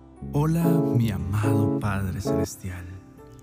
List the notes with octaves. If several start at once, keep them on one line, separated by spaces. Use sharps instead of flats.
C#2
C#3 A3 C#4 E4
C#2
C#3 A3 C#4 E4
C#2
C#3 A3 C#4 E4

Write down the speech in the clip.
Hola mi amado Padre Celestial.